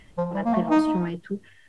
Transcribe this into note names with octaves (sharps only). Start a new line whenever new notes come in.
F3
G3
A#3
A3
D#4